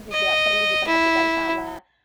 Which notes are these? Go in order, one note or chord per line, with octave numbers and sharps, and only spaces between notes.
D#5
E4